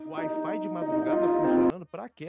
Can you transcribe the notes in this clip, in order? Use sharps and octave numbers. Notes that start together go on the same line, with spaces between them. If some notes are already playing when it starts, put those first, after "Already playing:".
Already playing: D#4
D#4
D#4
D#4
D#4
F4
D#4
D#4
C4 F4